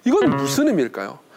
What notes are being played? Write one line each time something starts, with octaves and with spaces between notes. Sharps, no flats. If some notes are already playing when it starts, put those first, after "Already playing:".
B3
D3
C#3